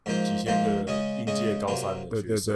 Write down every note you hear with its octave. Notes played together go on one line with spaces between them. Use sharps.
G#2 F3 A#3 F4 C5
G#2 F3 A#3 F4 C5
C#3 G#3 C#4 G#4 D#5
C#3 G#3 C#4 G#4 D#5
C3 F#3 A#3 F4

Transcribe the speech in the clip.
几千个应届高三的学生。